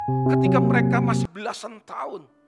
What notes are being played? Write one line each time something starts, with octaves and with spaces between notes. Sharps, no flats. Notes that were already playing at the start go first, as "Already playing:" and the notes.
Already playing: G#5
C3
C3
F#3
A#3